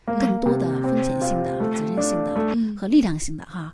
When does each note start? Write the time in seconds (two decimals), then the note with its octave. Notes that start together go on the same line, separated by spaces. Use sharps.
0.08 A#3
0.46 C3
0.84 C4
1.21 F4
1.60 A3
1.97 D4
2.36 A3